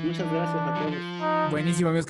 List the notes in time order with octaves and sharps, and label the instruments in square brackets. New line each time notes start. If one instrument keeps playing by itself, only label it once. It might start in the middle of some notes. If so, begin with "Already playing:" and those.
Already playing: [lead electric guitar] E3
[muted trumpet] D4
[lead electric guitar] F#3
F3
[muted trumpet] D#4
[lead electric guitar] F3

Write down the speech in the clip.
Muchas gracias a todos. Buenísimo, amigos.